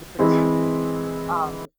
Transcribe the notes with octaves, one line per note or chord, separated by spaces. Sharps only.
E3 G#3 C4 E4